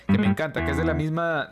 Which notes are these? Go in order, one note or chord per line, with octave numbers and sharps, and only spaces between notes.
G2 G3
G#3
G2 G3
E2 E3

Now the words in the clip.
Que me encanta. Que es de la misma.